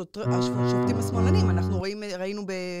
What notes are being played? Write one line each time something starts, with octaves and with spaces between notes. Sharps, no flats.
B2
B2
G2
F#2